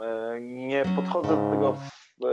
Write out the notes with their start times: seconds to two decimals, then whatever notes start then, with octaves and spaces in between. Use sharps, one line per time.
0.84 F#3 C#4
1.24 G#2 C#3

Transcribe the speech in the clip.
E, nie podchodzę do tego w